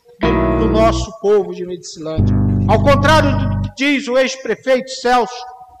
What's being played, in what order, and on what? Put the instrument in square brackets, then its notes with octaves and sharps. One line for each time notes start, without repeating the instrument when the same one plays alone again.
[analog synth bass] B1 [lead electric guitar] A2 D#3 [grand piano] F#3 A#3 E5 [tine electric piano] E4
[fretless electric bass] G1 G2 B2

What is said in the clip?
do, do nosso povo de Medicilândia. Ao contrário do que diz o ex-prefeito Celso,